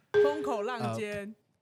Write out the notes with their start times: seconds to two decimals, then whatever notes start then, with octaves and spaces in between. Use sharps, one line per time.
0.14 G#4